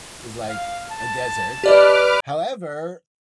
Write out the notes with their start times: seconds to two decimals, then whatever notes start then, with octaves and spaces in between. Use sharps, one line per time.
0.49 F5
0.91 A5
1.64 G4 B4 D5 D#5 D6 F6